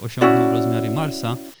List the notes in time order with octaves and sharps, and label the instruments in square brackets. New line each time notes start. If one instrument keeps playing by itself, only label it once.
[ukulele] C#4 E4 F#4 D5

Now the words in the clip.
osiągnął rozmiary Marsa,